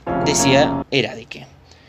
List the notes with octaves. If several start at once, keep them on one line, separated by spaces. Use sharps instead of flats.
F1 F2 C#3 F3 C#4 F4
A#3
A#3 C#4